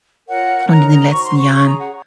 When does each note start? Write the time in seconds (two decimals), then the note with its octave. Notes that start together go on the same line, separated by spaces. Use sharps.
0.27 F4 A#4 C#5 F#5
0.69 D#4 A#4 C#5 A#5
0.90 A#5
1.10 F#4 C5 C#6
1.24 C6
1.38 C#6
1.52 C#4 G#4 C#5 C#6
1.65 A#5
1.79 F#5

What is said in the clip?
und in den letzten Jahren